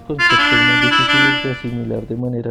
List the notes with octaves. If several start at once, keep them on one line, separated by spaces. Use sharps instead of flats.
F4
E4
D4
D4
E4
D4